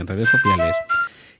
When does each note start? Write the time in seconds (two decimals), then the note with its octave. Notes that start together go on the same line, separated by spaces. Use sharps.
0.25 G6
0.45 C6
0.59 E5
0.90 F6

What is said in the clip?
en redes sociales,